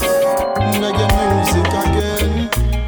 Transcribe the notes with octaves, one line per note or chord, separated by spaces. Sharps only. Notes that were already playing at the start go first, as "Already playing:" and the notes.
Already playing: B2 A3 C#5
G5
G3 A#3
F#5
B2
G3 A#3
C3 G#5
A#5
A5
E3 G3 A5
A#5
C3 A5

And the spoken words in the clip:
Reggae music again.